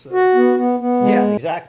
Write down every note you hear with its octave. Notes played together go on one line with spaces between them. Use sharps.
F#4
B3
B3
B3
G#3